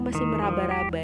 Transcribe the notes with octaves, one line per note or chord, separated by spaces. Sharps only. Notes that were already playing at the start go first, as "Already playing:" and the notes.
D#3
F3
G4